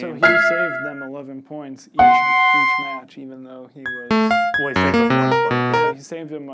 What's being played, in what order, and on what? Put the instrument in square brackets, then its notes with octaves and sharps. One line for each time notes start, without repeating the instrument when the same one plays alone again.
[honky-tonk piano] E5 F6 G#6 C7
[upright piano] F#5 [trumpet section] C6
[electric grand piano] G#6
A3
F5
G#6
F#2
A#3
C3
A#4
B2
A#4